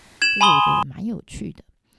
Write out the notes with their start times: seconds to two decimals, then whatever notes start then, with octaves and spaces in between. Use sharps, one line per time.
0.22 G#6 E7 F#7
0.41 G#5 B5 C6 D#6 G7